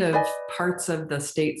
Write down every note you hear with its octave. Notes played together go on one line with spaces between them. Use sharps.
B4 D5 D#5 G#5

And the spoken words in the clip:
of parts of the state